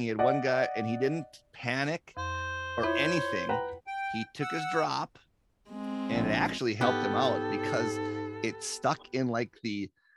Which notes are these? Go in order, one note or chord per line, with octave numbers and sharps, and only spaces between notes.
D5 D#5 F#5
F2 C5
E4 F4 C#5 E5 B5
B4 F#5 G5 A#5
G5
F#5 E6
G#3 C4
A#1 D3
G#2 B3 G4 A4